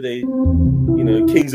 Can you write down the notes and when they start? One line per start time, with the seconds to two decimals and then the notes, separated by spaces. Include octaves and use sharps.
0.23 C4
0.45 E2
0.66 C3
0.88 E4
1.10 E4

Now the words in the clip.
they, you know, kings